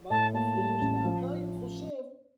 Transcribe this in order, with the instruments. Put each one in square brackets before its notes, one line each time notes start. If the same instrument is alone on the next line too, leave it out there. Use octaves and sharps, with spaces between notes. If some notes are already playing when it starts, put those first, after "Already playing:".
[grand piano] A2 [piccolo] A5
[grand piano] A#3 [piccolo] A5
[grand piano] G3
A1
F3